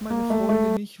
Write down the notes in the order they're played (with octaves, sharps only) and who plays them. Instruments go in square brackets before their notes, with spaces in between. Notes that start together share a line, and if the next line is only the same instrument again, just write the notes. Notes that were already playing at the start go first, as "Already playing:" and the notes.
[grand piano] A#3
A3
A3